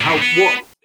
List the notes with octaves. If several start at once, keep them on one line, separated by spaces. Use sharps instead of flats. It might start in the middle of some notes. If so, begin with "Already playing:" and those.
A#2
F#2
A2
B3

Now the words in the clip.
How what